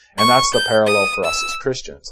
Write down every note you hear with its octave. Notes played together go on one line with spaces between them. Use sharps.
C#6
G6
D#6
E6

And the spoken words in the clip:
And that's the parallel for us as Christians.